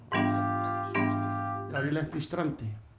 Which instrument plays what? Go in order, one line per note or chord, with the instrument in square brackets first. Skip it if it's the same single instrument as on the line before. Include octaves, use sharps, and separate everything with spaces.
[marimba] G#2 E3 G3 B3 D4 [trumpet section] F4 G4
[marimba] G#2 E3 G3 B3 D4 [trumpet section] F4 G4
[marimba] D#3